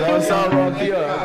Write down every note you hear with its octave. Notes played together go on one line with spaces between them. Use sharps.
D#4 D#5
F3 F4
C#3 C#4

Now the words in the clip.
Dá um salvão aqui, ó.